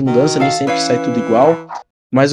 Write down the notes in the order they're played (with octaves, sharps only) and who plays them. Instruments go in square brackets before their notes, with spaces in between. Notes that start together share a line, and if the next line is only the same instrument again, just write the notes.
[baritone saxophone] D#3 [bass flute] F#4
[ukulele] A4 F5
[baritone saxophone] E3 [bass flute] C#4 [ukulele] B4 C#5 F5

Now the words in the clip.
mudança, nem sempre sai tudo igual. Mas